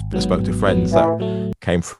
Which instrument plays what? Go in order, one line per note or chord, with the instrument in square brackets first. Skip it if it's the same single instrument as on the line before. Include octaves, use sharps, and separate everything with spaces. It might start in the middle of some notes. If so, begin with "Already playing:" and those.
Already playing: [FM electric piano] G#1
G#2 F#3 B3
G#1
G#2 F#3 B3
[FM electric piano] A2 [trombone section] E3
[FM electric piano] F#3 A3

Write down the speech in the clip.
I spoke to friends that came